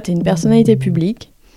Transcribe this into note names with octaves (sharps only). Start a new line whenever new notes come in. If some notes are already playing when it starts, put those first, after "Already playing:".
E3
D3
C3